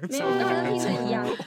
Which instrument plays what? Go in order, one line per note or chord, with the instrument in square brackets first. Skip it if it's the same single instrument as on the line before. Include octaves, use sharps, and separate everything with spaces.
[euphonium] B2 [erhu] G4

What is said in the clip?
没有，我刚刚听成杨